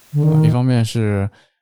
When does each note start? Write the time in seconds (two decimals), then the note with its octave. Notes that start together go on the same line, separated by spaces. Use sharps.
0.13 D3
0.23 D#3